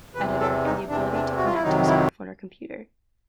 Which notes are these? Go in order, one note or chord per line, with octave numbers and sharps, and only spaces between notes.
E2 C3 E3 B4
A4
D#4
E2 C3 E3 D4
D4
F#4
F4
E4
F2 C3 D#3 F#3 D#4
E4